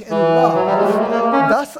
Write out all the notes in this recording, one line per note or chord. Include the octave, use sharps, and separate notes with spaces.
E3
F#3
G3
G#3
A3
A#3
A#3
C#4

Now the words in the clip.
and love, thus